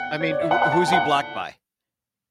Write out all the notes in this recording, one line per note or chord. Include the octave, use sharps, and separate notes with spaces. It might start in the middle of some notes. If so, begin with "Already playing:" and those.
Already playing: F#5 G5
C#5
D5
E5
F#5
F#5
A5
G5
F#5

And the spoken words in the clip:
I mean, who's he blocked by?